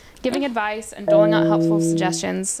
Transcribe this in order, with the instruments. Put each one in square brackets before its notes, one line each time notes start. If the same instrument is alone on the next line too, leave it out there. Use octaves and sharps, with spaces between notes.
[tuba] E3 [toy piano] D#5